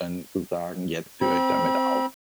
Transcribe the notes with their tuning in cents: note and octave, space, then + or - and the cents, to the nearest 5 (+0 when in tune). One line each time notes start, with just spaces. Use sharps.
C4 +0 B5 -35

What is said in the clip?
dann zu sagen, jetzt höre ich damit auf.